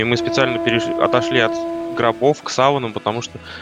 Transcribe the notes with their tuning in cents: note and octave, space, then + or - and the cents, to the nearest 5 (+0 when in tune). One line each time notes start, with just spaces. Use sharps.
E4 +30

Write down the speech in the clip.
И мы специально переш... отошли от гробов к саванам, потому что